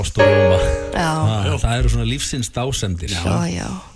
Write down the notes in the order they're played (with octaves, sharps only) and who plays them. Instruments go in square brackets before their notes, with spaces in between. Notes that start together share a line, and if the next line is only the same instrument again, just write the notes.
[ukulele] D4 G#4 A#4 C#5